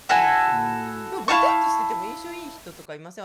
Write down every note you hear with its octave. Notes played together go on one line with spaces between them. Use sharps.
E4 F#4 A4 G#5
E4 F5 A5 C#6